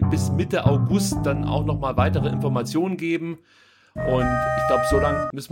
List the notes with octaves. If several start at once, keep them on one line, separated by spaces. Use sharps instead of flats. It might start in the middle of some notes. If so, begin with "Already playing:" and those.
F#2 B2 D3
A#2 F#3 C4
G3
G#1 D4
F#2
C3 E3 G#3
E1 D#5
C#2 C3 D#5 G5
E2 C3 D4